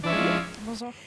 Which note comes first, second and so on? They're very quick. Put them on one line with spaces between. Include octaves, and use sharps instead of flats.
D4 E4 C#4 G#3 F3